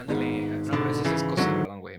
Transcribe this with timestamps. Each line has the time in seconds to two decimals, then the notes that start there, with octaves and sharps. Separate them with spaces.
0.08 G#1 G#2 G#3 B3
0.73 B2 D3
1.05 C#3 E3
1.37 G#1 G#2 D3 E3 F#3